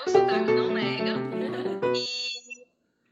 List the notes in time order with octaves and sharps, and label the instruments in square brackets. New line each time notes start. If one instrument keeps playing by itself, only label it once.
[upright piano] F#4
B2 G4
F#3 A3
B2 A4
F#3 A3
C3
F#3 A3
C3
F#3 A3
B2
G3
B2 B4